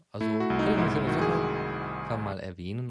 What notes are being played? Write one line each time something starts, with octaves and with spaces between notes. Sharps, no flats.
A3 E4
F#4
C2
D#4
G#2 E4
D#3 F#4
G#4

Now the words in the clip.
also finde ich eine schöne Sache, kann mal erwähnen.